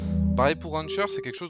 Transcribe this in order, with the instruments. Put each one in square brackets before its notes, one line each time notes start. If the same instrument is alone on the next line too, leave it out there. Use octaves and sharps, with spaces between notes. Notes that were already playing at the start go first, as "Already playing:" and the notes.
Already playing: [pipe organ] E2 E3 G3
G4